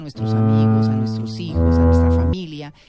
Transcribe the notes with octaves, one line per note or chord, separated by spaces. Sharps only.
A2
E2